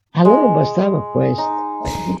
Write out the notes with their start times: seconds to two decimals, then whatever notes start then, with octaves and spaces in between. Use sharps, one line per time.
0.25 G#3
1.38 D#4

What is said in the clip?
A loro bastava questo. Di